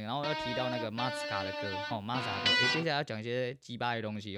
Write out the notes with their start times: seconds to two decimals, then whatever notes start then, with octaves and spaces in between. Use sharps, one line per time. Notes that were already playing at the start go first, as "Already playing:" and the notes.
0.24 D#4
0.98 D4
2.15 B3 F4
2.46 B4
2.63 B2 G4